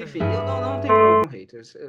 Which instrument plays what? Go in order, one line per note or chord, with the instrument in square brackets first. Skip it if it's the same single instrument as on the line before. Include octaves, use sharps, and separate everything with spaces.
[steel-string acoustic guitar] G2 G#4 E5
[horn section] A3 C6